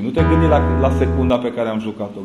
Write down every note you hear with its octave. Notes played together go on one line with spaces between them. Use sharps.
E2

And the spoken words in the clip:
Nu te gândi la, la secunda pe care am jucat-o.